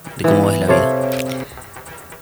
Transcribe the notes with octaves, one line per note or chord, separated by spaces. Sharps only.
E3 B3
C3 A4 C#5 F5